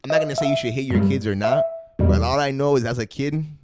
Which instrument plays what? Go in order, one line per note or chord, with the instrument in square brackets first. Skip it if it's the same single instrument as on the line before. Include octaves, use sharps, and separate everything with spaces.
[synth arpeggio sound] D#5
E5
G2 G3
E5
E2 B2 G3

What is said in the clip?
I'm not gonna say you should hit your kids or not. But all I know is as a kid,